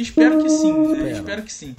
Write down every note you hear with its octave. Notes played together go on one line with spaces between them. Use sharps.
D#4